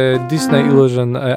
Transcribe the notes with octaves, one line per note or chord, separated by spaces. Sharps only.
F4
C4
A#3
B3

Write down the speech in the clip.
Disney Illusion